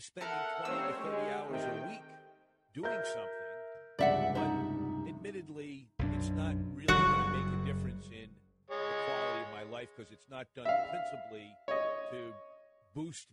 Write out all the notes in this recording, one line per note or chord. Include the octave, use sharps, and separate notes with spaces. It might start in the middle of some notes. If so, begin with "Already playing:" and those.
E4 A4 A#4 F#5
G3 A#3 C4 C#4 C5 C#5 E6
G#3 G4
C3 D#3 A3 G5
A#4 E5 G6
F1 C#2 G2 D5 E5 F#5
D#4 E5
B1 F#2 D4
F#1 F#3 G3 F#4 F#5
G#3 C#5
E5 F5
C#5 D#5